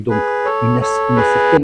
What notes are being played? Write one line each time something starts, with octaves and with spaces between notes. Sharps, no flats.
G#4 B4
A4 C#5
A4 C#5
G#4 B4